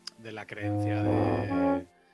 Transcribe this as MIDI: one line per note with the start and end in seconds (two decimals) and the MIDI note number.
0.58 1.51 44
1.03 1.41 35
1.03 1.41 41
1.49 1.77 41
1.49 1.77 61